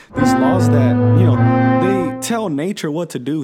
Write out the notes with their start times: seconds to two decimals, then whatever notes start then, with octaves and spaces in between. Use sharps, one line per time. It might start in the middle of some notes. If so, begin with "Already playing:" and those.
0.15 A#2 C4
0.54 A2 B3
0.94 A2
1.33 A#2 C4